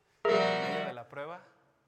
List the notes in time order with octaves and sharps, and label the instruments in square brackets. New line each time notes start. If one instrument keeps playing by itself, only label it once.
[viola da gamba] F3 G3 F#4 [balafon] G#4 [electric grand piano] A#4 E5 A#6